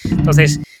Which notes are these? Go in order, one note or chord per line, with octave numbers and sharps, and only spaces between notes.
G#2
E3
D3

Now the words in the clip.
Entonces,